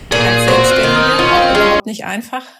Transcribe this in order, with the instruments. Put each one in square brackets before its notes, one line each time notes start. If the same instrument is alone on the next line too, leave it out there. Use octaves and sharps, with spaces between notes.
[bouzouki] A#2 [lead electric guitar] G#4
[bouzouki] C4 [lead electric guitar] F#4
[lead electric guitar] F4
[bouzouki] D#3
[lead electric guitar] D#4
[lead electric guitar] C#4 [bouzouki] F4
[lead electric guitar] C4
[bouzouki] G#3 [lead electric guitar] C#4